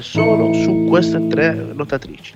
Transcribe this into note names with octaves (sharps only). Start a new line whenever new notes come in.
A2 E3 A3 D#4 E4 C#7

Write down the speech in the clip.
solo su queste tre lottatrici